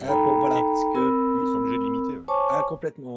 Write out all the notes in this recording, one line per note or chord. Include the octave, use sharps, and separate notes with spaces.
D#4 A4 G5 A#5 B5
C4 A#4 B5 E6
C5 C#5 G#5 A5 C#6 D6